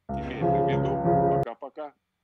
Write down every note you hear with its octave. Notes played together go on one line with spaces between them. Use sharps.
C#2
C#3 F3
C#2
C#3 F3